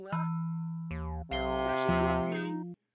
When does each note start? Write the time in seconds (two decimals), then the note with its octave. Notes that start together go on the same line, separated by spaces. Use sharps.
0.12 E3
0.91 D#2
1.31 B1 C3 F5 C7 G7
1.88 D#2 F3
2.32 D#4